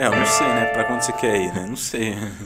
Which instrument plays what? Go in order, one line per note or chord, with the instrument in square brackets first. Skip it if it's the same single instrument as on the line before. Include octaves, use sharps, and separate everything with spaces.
[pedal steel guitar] A4 D5 E5 F5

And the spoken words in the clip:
É, eu não sei, né? Para onde você quer ir, né? Não sei.